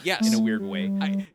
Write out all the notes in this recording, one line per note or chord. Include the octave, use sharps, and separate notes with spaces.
A3
G3